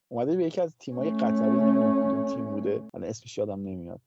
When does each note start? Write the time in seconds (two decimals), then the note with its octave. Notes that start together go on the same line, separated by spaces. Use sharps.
0.94 A3 C#4